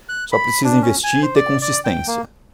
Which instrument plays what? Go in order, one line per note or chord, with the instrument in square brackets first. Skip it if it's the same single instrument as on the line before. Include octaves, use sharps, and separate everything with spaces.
[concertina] F#6
B5
D4
C#4
G#5
C5
D5
D5
G5
A#3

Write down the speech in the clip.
só precisa investir e ter consistência.